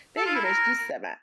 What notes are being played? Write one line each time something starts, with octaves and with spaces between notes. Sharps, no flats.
A4
F4
E4
A#4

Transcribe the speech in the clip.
بگیرش دوست من.